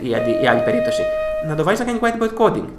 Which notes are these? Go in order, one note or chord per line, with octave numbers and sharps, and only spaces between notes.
D#5